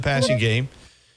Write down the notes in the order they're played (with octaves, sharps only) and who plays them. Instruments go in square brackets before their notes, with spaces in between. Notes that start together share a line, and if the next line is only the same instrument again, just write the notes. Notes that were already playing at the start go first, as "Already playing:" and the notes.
[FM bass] B3 [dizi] C5
[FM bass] A3 [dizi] D#5